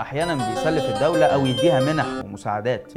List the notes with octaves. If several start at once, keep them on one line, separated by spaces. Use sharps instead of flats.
B5
F#4
C4
C4
D#4
C5
F#2
C6
C5
D#5
C3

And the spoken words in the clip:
أحيانا بيسلف الدولة أو يديها منح ومساعدات.